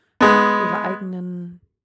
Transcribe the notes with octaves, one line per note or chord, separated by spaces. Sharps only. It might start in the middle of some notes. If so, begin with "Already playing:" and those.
G#3 B3